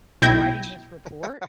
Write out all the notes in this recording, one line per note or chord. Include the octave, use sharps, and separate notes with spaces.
B1 E4 G5 G6 G#6 A#6